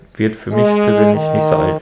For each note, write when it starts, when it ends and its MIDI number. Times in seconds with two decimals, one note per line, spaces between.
0.52 1.14 56
1.14 1.77 51